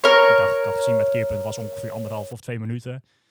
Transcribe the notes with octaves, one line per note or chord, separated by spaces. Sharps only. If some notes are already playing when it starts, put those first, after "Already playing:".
A#4 C#5